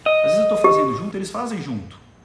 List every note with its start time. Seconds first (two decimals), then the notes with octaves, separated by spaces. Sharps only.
0.06 D#5
0.64 G4